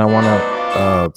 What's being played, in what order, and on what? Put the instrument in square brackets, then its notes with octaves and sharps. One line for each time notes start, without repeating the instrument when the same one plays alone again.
[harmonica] F#3 D4
[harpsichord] B3 D#4 C5
[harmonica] F4 D6
[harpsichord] C#4 A5 C#6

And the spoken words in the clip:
I want to uh,